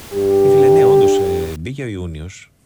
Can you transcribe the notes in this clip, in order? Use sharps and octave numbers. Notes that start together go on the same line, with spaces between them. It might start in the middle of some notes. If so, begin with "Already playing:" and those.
G2 G4